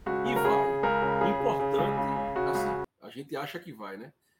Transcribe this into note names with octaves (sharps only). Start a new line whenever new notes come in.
C#2 F#4
C#3
A#4
C#3 G#4
C#3
C#2 A#4
C#3
C#3 G#4
C#3
C#3
C#2
C#3
C#3
C#3 F#4
C#2